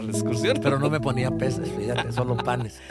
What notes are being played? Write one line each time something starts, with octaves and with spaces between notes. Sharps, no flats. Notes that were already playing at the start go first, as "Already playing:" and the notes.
Already playing: A2
G#3 E4
A2
A2
A2
A2 E4
G4
E3 F#4
E4
F#3 G4
F#3 G#4
A#2
A#2
F#3 G#4